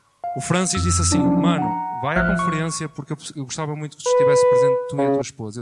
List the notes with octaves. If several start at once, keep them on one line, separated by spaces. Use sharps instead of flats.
F5
F2 E6
F3 F#3 C#4 D4 E4
F#5 A#5
A1 F3 E5 F6 F#6
C#6
B4
C#3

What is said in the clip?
o Francis disse assim, mano, vai à conferência porque eu gostava muito que estivesse presente tu e a tua esposa.